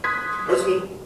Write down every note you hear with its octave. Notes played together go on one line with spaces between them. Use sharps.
C6 D#6 F#6 G#6 B6